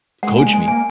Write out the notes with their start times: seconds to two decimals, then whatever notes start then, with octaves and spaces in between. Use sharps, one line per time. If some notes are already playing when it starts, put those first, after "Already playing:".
0.23 G#3 F#5
0.37 A#3 G#5
0.46 G#3
0.54 G#5
0.68 A#3 G#5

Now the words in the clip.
coach me.